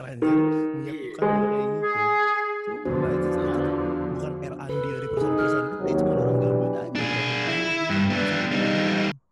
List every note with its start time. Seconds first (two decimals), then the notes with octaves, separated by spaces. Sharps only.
0.22 D#3
1.22 G#3
1.81 G#4
2.85 E2 D3 F3 D4 F#4 C5
4.69 A4 B4
5.17 D#4 G#4
5.37 F6
5.80 D#2 C3 F#3
6.13 B2 E3 F#3 D4 G4
6.95 D4 G#4
7.48 E4
7.90 G2
8.10 B3 D4
8.52 G3 D#4